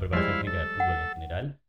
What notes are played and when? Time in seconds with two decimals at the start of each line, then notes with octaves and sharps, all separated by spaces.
0.13 F3 G3 G#3 E4 D5 D#5 F5
0.47 A4
0.80 F#5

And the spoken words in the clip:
preparación física de fútbol en general.